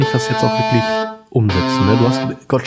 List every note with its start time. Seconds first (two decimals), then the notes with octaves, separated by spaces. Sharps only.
0.02 A3 A4
1.50 C3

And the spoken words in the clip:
ich das jetzt auch wirklich umsetzen? Ne? Du hast, Gott